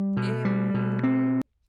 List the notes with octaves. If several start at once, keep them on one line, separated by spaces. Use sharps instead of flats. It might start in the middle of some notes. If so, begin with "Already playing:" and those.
Already playing: G3
B2
G3
B2
C4